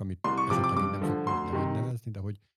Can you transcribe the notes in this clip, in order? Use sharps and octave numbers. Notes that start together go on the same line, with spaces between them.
C2 C6
C#6
C3 F3 D6
D6
G2 D6
D3 F3
D2 C6
C3 D#3